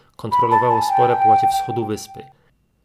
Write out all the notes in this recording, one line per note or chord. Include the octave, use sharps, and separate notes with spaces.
B5
A5
G#5
G5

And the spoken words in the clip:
kontrolowało spore połacie wschodu wyspy–